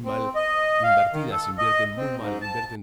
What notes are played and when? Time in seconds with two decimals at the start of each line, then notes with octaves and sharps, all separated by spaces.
0.05 C4
0.35 D#5
0.83 F5
1.13 D#3
1.31 A4
1.58 D#5
1.97 C4
2.19 G#2
2.41 A5